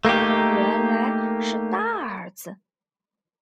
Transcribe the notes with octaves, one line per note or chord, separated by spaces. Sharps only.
A3 A#3 D#4 G4